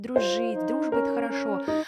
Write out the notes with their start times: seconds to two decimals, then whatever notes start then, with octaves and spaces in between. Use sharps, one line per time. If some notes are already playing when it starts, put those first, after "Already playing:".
0.16 F4 C5
0.54 D#4
0.92 C#4 A#4
1.30 C#4
1.68 D#4